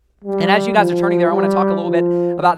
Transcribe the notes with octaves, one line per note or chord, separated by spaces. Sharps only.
G3
F3
G3
F3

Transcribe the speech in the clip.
And as you guys are turning there, I want to talk a little bit about